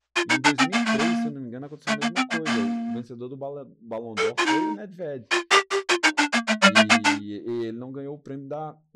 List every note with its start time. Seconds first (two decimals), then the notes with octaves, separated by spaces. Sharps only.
0.16 F4
0.30 D#4
0.44 D4
0.58 C4
0.73 A#3
0.86 A3
0.99 A#3
1.87 A3
2.02 A#3
2.16 C4
2.31 A#3
2.46 A#3
4.18 A4
4.38 F4
4.46 D#4
5.32 F4
5.51 G4
5.71 G4
5.89 F4
6.03 D#4
6.18 D4
6.33 A#3
6.48 A3
6.62 G3
6.76 A3
6.90 A#3
7.05 D4